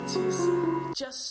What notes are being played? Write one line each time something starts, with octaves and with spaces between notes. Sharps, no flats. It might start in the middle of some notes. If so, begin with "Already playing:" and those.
Already playing: C#2 C#3 F#3 B3
F#4
F4
E4